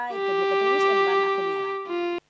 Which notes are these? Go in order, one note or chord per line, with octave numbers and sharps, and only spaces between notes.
G4
F4